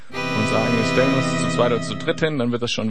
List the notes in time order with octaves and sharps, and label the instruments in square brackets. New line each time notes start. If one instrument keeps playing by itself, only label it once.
[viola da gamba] E2 D#5 [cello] C3 E5 [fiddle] G4 B4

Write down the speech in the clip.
und sagen, wir stellen uns zu zweit oder zu dritt hin, dann wird das schon